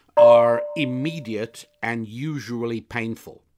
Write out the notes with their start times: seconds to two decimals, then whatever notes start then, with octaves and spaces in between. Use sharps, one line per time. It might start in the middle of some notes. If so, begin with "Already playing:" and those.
0.17 D5 A#5 C6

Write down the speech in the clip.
are immediate and usually painful.